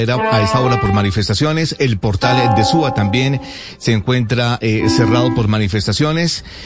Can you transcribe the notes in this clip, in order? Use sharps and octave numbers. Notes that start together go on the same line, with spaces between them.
A3
G4
C4 C#4 F4
A#2 C4 E4